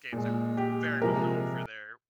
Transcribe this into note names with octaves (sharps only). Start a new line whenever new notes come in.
A#2 G#3
G4
C3 F3 G#3 A#4